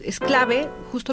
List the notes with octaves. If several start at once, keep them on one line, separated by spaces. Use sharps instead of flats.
B2 F#3 A3 C5
B4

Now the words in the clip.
es clave justo